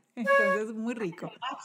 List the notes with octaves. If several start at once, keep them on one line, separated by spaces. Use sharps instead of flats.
C#5